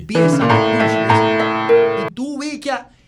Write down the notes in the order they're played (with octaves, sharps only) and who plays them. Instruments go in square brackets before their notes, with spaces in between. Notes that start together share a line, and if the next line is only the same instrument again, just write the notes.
[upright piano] E3
D3
C#3
A#2
[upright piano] A2 [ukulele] A#5
[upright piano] A2 [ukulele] E5
[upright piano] A2 [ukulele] A#5
[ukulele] E5
A#4